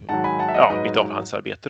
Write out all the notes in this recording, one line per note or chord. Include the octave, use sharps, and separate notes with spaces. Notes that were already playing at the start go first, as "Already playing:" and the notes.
G#2 D#3 F#3 F#5 A5
G#5 B5
F#5 A5
E5
D#5 F#5
G#2 F#3 B4 D#5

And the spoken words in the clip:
ja, mitt avhandlingsarbete.